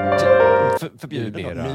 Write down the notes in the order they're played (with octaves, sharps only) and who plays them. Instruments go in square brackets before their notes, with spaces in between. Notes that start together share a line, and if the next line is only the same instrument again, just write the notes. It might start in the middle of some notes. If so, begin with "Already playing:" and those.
Already playing: [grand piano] G2 G3 C5 D5 F5
D5
C5
A#4